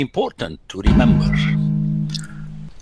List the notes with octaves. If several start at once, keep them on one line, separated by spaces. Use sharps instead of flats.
D#3 G#3